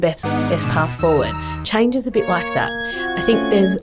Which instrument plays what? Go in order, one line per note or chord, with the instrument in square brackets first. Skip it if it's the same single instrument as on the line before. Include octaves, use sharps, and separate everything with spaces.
[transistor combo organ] G#2 D#3 D4 [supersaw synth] B3 D#4 F#5
[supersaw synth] B2 E7
[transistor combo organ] D#2 [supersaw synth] A#5 E6
[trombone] A#3 [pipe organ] C#5
[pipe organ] G#6
[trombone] C4 [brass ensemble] F4 F#4
[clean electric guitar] A3 C#4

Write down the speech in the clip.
best best path forward. Change is a bit like that. I think there's